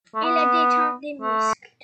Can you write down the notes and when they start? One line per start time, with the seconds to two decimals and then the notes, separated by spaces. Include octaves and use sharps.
0.14 A3
0.24 B3
1.21 A3